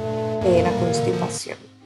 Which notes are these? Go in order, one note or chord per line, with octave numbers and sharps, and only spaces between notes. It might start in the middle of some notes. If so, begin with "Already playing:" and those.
Already playing: G2 A#2 A3
F2 A2 A#3
G2 A#2
E3 G3
A2 C3
A#2 D3
D3 F3